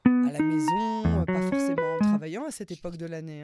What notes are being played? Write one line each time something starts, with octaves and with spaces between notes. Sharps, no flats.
B3
D#4
A#5
E2
F#3
C#4
B4
G#3